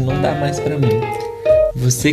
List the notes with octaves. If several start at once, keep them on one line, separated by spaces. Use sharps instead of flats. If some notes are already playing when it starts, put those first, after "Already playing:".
F#3
F3
A4
A4
G#4
D#5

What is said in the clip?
não dá mais para mim. Você